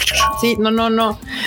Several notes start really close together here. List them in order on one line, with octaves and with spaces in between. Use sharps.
D#5 C5 E5 C#6 A5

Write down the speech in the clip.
sí, no, no, no.